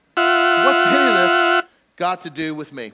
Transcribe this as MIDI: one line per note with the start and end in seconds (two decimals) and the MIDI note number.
0.17 1.60 65
0.17 1.60 76
0.17 1.60 78